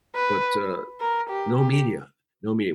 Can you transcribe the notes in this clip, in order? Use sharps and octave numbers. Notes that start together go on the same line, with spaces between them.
B4
A#4
G4
G4